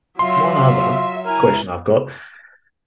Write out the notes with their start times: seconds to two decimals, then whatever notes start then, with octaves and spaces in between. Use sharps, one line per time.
0.19 F#3 F4 E5 C6
1.26 E4 A#4 G#5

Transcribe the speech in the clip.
one other question I've got.